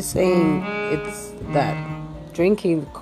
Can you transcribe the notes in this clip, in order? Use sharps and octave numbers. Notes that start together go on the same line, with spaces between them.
F#3
G#3
D#3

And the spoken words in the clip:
saying it's that drinking